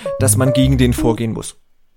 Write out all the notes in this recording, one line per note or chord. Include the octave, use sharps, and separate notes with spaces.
C#5
G#2
D5
C2
D#4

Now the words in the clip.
dass man gegen den vorgehen muss.